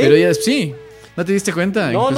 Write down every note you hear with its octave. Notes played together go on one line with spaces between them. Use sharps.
A4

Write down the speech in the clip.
Pero ya sí, ¿no te diste cuenta en No, no.